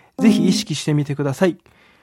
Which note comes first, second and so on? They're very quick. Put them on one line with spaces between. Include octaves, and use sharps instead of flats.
C4 A#3 G#3